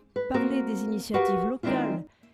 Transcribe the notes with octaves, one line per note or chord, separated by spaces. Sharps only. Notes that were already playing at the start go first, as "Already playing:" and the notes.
B4
A#3 C4 F#4 A#4
F#4 G4 A#4 B4 F5 F#5
D#3 G#3 C4 D4 E4 F4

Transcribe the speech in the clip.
Parler des initiatives locales?